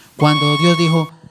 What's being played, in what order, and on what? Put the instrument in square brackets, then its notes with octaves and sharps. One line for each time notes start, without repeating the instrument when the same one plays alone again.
[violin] C#6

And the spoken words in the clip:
Cuando Dios dijo,